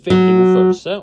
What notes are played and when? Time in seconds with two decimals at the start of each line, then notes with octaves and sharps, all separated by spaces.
0.10 F#3